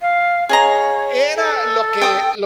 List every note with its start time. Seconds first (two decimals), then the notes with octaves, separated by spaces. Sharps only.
0.01 F5
0.49 G#4 C#5 D#5 A#5
1.36 A4
2.01 G5 D#6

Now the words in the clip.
era lo que,